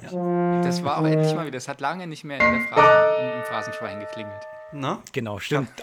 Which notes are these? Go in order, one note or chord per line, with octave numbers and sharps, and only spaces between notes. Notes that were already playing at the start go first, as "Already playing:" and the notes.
F3
D#3
A#3 C7
A4 D#5 A#5 D6 F#6